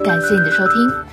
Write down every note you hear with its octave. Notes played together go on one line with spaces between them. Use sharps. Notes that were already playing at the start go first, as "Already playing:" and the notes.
Already playing: D4 G4 D5 E6
G6
F#6
G6
F#6
E6